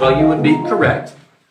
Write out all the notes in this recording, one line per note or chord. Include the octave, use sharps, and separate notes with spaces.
B1 D#3 E5 G#5
F#4 A4 D#5 F5
C#3 G#3 B3 D#4 E4 G#4
A#5
F4 D#5 F5
F#2 B2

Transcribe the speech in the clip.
Well, you would be correct.